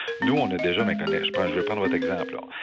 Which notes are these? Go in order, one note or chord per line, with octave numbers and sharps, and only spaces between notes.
A#4
C4
F#5
D#5
G#3
G4
C5
D4
G#4
C4
B4
A#4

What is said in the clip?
Nous, on a déjà, mais je, prends, je vais prendre votre exemple. Là.